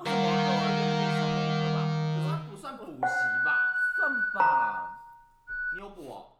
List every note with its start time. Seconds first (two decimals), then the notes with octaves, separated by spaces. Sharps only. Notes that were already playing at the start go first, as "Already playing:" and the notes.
0.06 D#3 G3 A#3 A#4 F#5
3.03 F#5 F#6
4.40 A#5
5.48 F#6